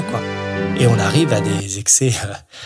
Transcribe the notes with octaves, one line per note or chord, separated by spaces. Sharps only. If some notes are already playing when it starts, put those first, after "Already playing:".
Already playing: G2 D3 G3 B4
D5
F#2 E3 G3 G4
A#4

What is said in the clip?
Mhm. quoi. Et on arrive à des excès